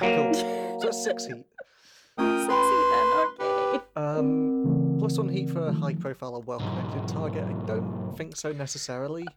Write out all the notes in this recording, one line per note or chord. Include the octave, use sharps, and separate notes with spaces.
F#3 A#3
A3 C#4 F4 A#4 G5 D#6
C#4 B4 G5 B5 C6
G4 B4
C4 A#4 D5
C#3 E3 A3
D#3 F3 A3
B1 G#2